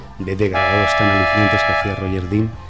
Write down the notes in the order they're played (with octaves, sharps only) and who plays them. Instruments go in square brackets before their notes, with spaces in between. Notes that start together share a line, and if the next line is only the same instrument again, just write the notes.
[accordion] D5 E5 F5 G#5